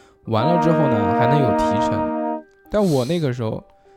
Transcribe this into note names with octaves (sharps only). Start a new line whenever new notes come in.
A#3 D#4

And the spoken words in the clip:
完了之后呢还能有提成。但我那个时候